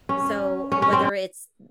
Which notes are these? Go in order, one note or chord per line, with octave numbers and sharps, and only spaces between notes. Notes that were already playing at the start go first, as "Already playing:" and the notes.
C#4
C#4
C#4
C4